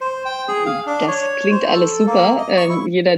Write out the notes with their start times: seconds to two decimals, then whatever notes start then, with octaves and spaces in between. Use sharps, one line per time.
0.01 C5
0.25 G5
0.48 G#4
0.66 F5
0.86 D4
1.08 C#5
1.51 C5
1.73 A4
2.07 A#3
2.38 D#5
2.57 C#6
2.69 E4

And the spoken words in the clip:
Das klingt alles super. Ähm, jeder,